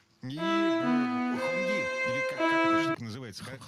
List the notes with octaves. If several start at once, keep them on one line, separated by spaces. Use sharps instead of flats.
E4
B3
C5
E4